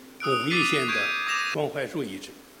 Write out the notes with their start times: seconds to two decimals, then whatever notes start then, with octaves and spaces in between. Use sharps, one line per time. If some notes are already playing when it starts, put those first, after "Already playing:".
0.20 D#6 E6 F#6 D7
0.50 D6 D#6 A6 B6 C7 D#7
0.88 C#6 G6 G#6 D7
1.27 D6 E6 A#6 E7 F7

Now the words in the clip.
巩义县的双槐树遗址。